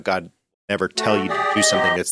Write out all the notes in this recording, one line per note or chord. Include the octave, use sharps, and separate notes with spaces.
A3 F#4
G4 G#4 D5 D#6
D#5
F#3 C4 G4